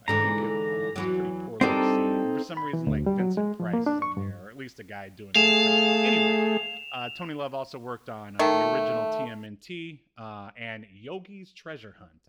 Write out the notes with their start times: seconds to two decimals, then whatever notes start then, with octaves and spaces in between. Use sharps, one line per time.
0.08 G#2 D3 E3 A#5
0.96 E2 E3 F#3
1.61 G3 C4 D4 D#4 A4 A#4
2.57 B5
2.73 E3
2.87 D2
3.06 G3
3.20 F#3
3.37 G#3
3.60 F3
3.73 A#3
3.86 D4
4.02 C#6
4.17 G2
5.36 A3 G#4 F5 E7 F7
8.39 D#3 A3